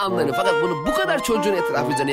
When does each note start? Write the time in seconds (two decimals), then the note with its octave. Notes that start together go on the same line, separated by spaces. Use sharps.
0.08 A#2
0.32 F5
0.44 A#4
0.66 C6
0.85 D#5
1.05 E3
1.19 C6
1.34 D4
1.57 A#4
1.75 B2
1.90 A5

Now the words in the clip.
anlarım. Fakat bunu bu kadar çocuğun etrafı üzerine